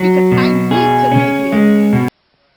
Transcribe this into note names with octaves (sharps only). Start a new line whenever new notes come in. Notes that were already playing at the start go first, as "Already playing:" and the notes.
Already playing: F#3
B2
G#4
C#4
G#3
B2